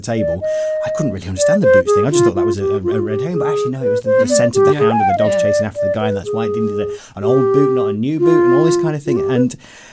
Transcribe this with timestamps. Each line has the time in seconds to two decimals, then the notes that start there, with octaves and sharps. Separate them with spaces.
0.17 D5
0.41 D#5
1.38 D5
1.62 C5
1.87 G#4
2.11 F4
2.35 F4
2.60 G4
2.84 F4
2.92 G4
2.99 F4
3.08 G4
3.33 G#4
3.82 B4
4.06 C5
4.30 D5
4.54 G4
4.79 G#4
4.91 G#5
5.00 G5
5.10 F5
5.18 D#5
5.27 D5
5.76 D5
6.01 B4
6.25 G#4
7.22 G4
8.19 F4
9.06 F4
9.17 G4
9.36 B4